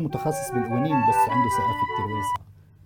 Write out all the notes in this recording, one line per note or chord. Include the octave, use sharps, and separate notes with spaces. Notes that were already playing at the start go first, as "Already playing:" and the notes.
F#4 G5
C#5
F#4
C#5
C#4 A5
G4 B4
C#4 B5
G4 B4
D4
F#4 A4
D4 B5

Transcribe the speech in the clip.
متخصص بالقوانين بس عنده ثقافة كتير واسعة.